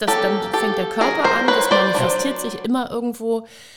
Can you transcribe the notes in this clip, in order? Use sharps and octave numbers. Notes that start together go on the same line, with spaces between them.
F#3 A#3 C#4 G4 A4
G4 A4
F#3 A3 C#4 G#4 A#4
A#4 C5
B4 C#5
C5 D5
F#3 B3 D4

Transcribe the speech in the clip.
Das, dann fängt der Körper an, das manifestiert sich immer irgendwo